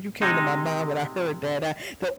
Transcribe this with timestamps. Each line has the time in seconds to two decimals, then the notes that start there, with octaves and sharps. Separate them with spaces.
0.22 C3 G#3 D#4